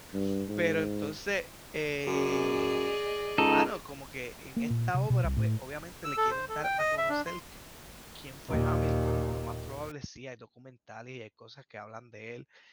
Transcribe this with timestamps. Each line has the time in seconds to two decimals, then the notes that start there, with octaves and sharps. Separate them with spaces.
0.14 G2
0.49 G#2
2.07 F#2 G#4 D5 D#5
3.38 C#2 D#4 A4
4.56 A#3
4.70 A#2
4.94 C3
5.10 B2
5.24 C2
5.37 A2
6.05 E6
6.17 A4
6.31 C5
6.49 A4
6.64 G5
6.78 D#5
6.98 E5
7.09 D4
7.27 C6
8.49 D#2 A#2